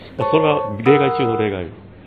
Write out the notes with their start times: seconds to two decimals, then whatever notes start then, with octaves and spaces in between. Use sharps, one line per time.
0.19 C5 C#5 A5 C#6
0.86 A#4 F#5 B5 D#6 E6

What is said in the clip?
それは例外中の例外。